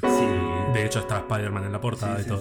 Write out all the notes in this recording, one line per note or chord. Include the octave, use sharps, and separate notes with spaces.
G#3 B3 C#4 F#4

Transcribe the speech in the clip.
Sí. De hecho, está Spider-Man en la portada Sí, y todo.